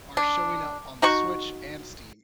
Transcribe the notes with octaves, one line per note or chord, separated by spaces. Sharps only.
D4
D#4 F#4 C#6